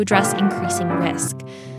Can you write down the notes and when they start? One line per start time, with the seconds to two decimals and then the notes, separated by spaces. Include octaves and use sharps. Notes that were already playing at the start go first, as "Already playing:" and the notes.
0.11 A1 G2 D3 F3 F4
0.24 G4
0.38 F#4
0.50 F4
0.64 F4
0.76 G4
0.90 F#2 C#3 E3 D4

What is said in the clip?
address increasing risk.